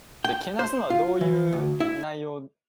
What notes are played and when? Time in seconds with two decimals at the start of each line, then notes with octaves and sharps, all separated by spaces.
0.24 G5
0.59 C5
0.90 F4
1.21 E3
1.53 D2
1.80 E4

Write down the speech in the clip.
それ、けなすのはどういう内容、